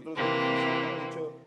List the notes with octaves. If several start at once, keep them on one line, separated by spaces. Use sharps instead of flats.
C3 E3 A#3 C4